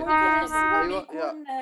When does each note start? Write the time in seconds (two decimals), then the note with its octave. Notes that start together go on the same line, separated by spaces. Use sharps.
0.08 D#4
0.50 D#4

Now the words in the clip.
ممكن تستمر السبب يا. يكون